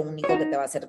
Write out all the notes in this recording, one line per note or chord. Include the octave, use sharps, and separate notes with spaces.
C#5
F#4
D#4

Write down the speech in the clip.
único que te va a hacer